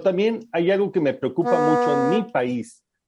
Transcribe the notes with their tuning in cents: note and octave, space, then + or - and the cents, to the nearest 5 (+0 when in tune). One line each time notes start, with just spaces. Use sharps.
B3 -25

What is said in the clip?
también hay algo que me preocupa mucho en mi país,